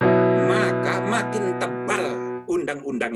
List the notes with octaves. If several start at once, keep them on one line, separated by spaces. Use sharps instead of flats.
B2 F#3 B3 E4